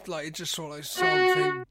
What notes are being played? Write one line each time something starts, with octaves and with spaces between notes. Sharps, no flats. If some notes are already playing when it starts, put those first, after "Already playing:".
F#4